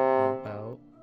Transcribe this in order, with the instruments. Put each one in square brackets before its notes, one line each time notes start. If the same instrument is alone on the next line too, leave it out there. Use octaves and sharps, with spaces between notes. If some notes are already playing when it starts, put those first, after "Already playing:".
Already playing: [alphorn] C3